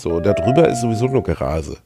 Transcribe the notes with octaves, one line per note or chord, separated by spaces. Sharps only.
D5
G4
E5
F4 F5
A#3
G4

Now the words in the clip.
So darüber ist sowieso nur Gerase.